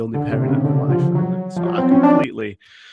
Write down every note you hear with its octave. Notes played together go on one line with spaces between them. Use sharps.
D3
C3
C3
C#3
D3
F3
F#3
F3
F#3
C4
C#4
D4